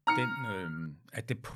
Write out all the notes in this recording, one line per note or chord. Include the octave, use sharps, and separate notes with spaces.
A#5 F6 C#7